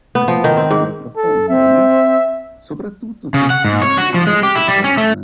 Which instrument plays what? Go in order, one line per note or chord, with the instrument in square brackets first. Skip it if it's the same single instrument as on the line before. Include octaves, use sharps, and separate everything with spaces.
[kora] B3
F3
D#3
C4
G#2
[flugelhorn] A4
[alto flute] C4 [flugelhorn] E5
[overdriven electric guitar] C#3
F#5
G#2
C#5
F#4
F3
G#3
G4
E4
G3
C#4
A3